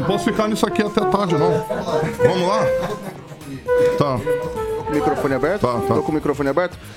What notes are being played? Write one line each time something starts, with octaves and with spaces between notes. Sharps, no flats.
F4
E4
F4
F#4
A4
A#4
B4
C5
B4
B4
A4
A4
G4
G4